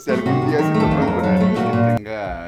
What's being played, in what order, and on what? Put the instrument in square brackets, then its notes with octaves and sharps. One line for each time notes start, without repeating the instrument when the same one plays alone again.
[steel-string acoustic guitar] A3
C3 F#4
C3
D#3 A#4
A3
A4
F2
A#4
F2
F#3 A4
A3
A#2 F#4
A#2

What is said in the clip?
si algún día se topan con alguien que tenga